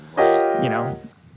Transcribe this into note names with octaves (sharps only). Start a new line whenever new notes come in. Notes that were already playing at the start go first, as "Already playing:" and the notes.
F4 G4 A#4 C#5 D#5 F#5